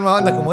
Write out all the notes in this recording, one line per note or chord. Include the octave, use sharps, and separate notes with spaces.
B2 F#3 F#5